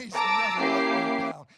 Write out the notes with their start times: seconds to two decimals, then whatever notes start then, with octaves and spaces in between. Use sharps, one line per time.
0.13 A5 A#5 D6 E6 D7
0.59 A#3 C#4 E4 G4 D6 C7